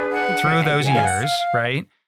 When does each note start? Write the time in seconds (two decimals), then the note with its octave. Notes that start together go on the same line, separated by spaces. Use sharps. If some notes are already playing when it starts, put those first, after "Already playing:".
Already playing: D4 G#4 B4
0.09 F#5
0.84 G#5
0.93 F5
1.02 F#5
1.20 F5
1.38 F5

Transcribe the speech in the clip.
A through great those idea. years, right?